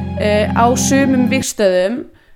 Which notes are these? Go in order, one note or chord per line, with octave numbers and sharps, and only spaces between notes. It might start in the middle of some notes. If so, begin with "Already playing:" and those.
Already playing: F2 C3 G3 G#5
G5
G#2 F3 G#3 C4 G#5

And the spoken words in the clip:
uh, á sumum vikstöðum